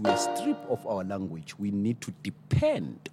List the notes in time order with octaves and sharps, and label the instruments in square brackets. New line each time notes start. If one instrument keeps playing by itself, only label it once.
[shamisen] D4 F4 A#4